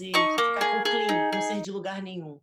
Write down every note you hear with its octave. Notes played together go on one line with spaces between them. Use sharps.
D#4 C#6
A#3
G#4
G#4
D#4
G#4